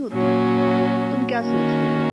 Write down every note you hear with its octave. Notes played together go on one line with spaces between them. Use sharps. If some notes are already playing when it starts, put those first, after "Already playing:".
A#2 F#3 C#4 F#4
D#3 A#3 C#4 F#4